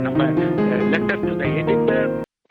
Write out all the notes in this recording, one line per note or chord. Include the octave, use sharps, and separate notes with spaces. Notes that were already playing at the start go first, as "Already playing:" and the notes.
Already playing: C3 F#3 C4
D#3 D#4
F3 F4
G#3 G#4
G#3 G#4
G#3 G#4
F3 F4
D#3 D#4
A#3 A#4
C4 C5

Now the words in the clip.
நம்ம letter to the editor